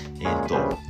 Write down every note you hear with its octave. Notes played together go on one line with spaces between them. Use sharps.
A#2 G#3 C#4
A#1 C#3 G3 B4 C5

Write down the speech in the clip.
えっ、ー、と